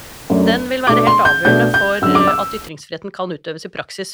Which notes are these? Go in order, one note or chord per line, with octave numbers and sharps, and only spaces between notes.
F#2 F#3 A3 D4
B2 A3 D4 D6
C6
G6
B2 A3 D4 G6
G6
F#2 D3 F#3 E6
D6
E6